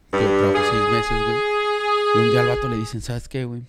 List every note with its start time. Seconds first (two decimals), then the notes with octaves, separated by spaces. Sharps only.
0.12 G2
0.54 G#4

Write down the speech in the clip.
trabajó seis meses, güey. Y un día al vato le dicen, ¿sabes qué, güey?